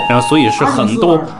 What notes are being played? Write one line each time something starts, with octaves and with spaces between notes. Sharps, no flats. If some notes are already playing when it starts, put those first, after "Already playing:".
Already playing: G#5 A#5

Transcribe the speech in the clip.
然后所以是很多